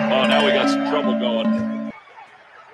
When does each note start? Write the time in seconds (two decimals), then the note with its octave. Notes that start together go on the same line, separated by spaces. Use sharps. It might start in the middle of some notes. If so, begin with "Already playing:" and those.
Already playing: D3 A3 C#5 D5 G5
0.24 A3 D5
0.31 E5
0.40 D5
0.64 C#4
1.04 A3
1.45 A3